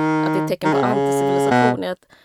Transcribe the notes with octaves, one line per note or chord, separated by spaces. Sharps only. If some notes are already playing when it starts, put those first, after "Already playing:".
Already playing: D#3
D#3
C#3
B2
C#3
B2